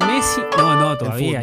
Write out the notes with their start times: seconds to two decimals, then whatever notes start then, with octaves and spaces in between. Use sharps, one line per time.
0.01 B3 D4 A4 D5
0.52 C#5
0.58 D5